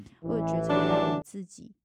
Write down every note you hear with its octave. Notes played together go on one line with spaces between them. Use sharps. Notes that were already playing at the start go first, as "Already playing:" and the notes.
A1 E3
F#3 G3 D4